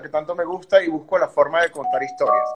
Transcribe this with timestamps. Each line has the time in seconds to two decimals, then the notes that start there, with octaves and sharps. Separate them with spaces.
1.84 F#5
2.26 D5 D#5 F#5 C#6 D6